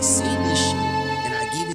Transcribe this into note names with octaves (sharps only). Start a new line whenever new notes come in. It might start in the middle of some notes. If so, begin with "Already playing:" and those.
Already playing: F#2 C#3 A3 C4 D#4
A4 A5
F2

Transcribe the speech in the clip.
say this shit and I give you